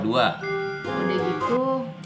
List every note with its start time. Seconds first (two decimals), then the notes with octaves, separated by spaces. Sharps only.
0.16 F6
0.41 G4 F#6 C7
0.84 A#3 C4 F4 G#4 B4
1.18 D#3 F3 F#3 F#4 G4
1.41 F2 A#2 F3 F#3 C6 D#6